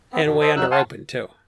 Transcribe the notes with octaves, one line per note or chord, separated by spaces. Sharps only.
B3 C4
E2 B2
A4 C5 D#5
F2 F#3 D#4 E6 F#6
F5 F#5 G#5 A5 C6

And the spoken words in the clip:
And way under open, too.